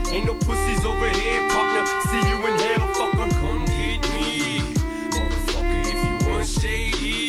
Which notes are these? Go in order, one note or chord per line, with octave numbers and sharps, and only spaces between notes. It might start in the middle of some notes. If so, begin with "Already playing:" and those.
Already playing: F4
G4
G4
G4
G4
A4
G4
F4
F4
D4
D4
E4
F4
F4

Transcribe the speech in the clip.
Ain't no pussies over here, partner. See you in hell, fucker. Come get me, motherfucker, if you want shady.